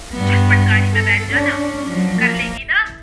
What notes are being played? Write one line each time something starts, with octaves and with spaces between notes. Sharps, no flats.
G2 B3
A4
C#4 D4
F3 F#3
A#3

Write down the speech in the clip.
झटपट गाड़ी में बैठ जाना। कर लेगी ना?